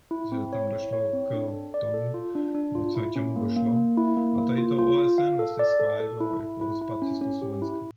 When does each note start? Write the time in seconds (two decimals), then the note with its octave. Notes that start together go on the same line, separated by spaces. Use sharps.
0.11 E4
0.32 C4
0.53 C#5
0.72 E4
0.93 C#5
1.13 C4
1.33 D4
1.53 A4
1.74 D5
1.94 A4
2.14 F4
2.35 D4
2.55 D4
2.75 F4
2.95 E4
3.16 C#4
3.36 A#3
3.57 A#3
3.76 A#3
3.97 E4
4.17 A#3
4.38 A#3
4.58 F4
4.79 F4
4.98 F4
5.18 F5
5.39 A4
5.59 D5
5.80 A4
6.00 A4
6.21 E4
6.40 E4
6.61 E4
6.82 E4
7.02 C#4
7.21 C#4
7.42 G4
7.62 E4